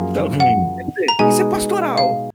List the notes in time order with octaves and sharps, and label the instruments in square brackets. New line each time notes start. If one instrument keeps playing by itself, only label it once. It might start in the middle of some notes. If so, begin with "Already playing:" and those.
Already playing: [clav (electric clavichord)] F#2 F3 A#3 F4 G#4
[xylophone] F#5
A#5
[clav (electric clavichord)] B2 G#3 D#4 G#4 D#5 [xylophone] G#5
[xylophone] F5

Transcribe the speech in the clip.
Então, uhum. isso é pastoral.